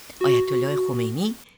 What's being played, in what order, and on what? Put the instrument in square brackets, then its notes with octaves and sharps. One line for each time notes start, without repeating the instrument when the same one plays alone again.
[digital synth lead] F#4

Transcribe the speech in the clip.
آیت الله خمینی،